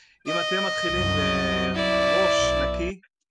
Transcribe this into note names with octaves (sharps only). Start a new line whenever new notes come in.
D#5
C2 F#2
E4 D5
B1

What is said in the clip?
אם אתם מתחילים בראש נקי